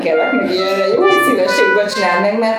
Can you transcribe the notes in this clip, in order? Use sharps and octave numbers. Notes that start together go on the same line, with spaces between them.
F5
E5
D5
B4
C5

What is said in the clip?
kellett meg ilyenre, jó, hogy szívességben csinál meg, mert